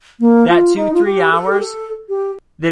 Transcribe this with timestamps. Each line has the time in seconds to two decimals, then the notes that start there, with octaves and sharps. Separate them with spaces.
0.20 A#3
0.48 F4
0.76 D#4
0.93 F4
1.04 G4
1.32 A4
1.50 G4
1.60 A4
2.09 G4